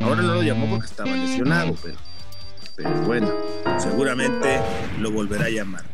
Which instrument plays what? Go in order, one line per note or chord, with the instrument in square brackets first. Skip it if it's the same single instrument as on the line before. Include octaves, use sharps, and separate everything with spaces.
[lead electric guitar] A2
C4
E2
[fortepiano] D3 D#3 F4
D#4 E4 G#4
B1 F#2 F3 A#5 F6
A3 C4
A#3 B4
A4 A#4 C#5 E5 G5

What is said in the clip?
Ahora no lo llamó porque estaba lesionado, pero, pero bueno, seguramente lo volverá a llamar.